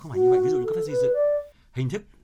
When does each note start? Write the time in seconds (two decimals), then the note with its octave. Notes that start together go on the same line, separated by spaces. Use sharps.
0.14 F#4
0.38 F#4
0.63 A4
0.87 B4
1.13 D5